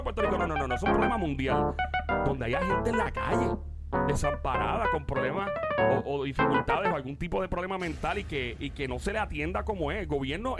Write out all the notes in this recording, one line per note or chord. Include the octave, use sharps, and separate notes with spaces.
D5
D#3 G#3 B3 D#5
F5
G5
F#5
C#3 F3 G#3 C#4 G5
G5
D3 F3 G#3
F#5
F#5
D#3 G3 B3 F5
C#5
C5
A2 E3 A3 B4
B4
A#4
C5
A2 F3 A#3
C#3 F#3 B3
D5
C3 D#3 F#3 C5
B4
C3 D#3 G#3 C4 C#5
D5
E5
D#5
D5
A2 F#3 B3 C#5
C#3 E3 A3 C4 C5
B4
A#4
A4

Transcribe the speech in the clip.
en Puerto Rico. No, no, no, no, es un problema mundial. Donde haya gente en la calle, desamparada, con problemas o, dificultades o algún tipo de problema mental y que, y que no se le atienda como es. El gobierno